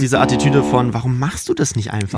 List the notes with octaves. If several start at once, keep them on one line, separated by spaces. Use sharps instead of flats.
D2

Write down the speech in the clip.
diese Attitüde von, warum machst du das nicht einfach?